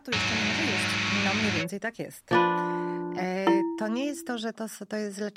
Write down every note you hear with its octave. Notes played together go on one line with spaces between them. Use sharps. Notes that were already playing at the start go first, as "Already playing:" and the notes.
G#2 F#3
F3 D4 B4
E4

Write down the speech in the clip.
to jeszcze nie może jeść. No mniej więcej tak jest. E, to nie jest to, że to, to jest